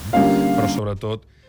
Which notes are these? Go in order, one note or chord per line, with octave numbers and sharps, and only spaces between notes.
D3 G3 A#3 C#4 F4 F5